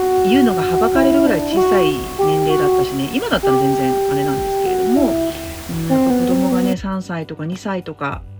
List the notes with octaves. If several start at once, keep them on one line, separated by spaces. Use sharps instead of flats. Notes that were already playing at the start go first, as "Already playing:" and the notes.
Already playing: F#4
E4
D4
E4
F#4
G4
F#4
G4
F#4
E4
C4
B3
C4
B3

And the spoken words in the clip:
言うのがはばかれるぐらい小さい年齢だったしね。今だったら全然あれなんですけれども、うん、やっぱ子供がね3歳とか2歳とか